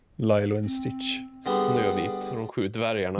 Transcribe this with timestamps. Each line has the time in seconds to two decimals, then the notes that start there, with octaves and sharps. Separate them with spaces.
0.64 C4
1.46 D3 G3 B3 G#4